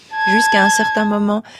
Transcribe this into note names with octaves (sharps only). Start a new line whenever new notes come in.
A5 G#6